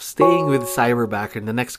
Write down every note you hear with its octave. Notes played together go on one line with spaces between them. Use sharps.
F#4 C#5 G#5 C#6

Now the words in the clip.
staying with Cyberbacker in the next